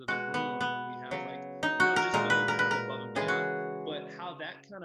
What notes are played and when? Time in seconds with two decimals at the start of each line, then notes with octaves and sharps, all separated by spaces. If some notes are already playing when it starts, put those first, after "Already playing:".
0.08 B2 G#3 F#4
0.34 B3
0.61 B3
1.11 C#3 F#3
1.63 D#4
1.80 F#4
1.96 A#4
2.14 A#2 G#3 A#4
2.30 B4
2.48 A#4
2.59 B4
2.71 A#4
3.15 C#3 E3 G#3 G#4
3.28 F#4